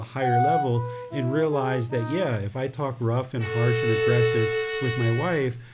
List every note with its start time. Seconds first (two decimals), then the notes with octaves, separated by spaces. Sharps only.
0.22 F#5
0.74 B4
1.11 E4
1.52 G#4
1.91 D#4
3.41 F#4 A4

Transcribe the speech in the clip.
higher level and realize that, yeah, if I talk rough and harsh and aggressive with my wife,